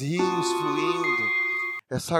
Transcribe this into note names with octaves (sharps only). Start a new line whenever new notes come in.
F4 F#4 A5 C#6 D#6
C7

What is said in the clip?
rios fluindo, essa